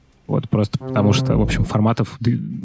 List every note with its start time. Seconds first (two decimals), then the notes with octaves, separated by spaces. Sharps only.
0.81 C3
1.33 A1
1.52 E1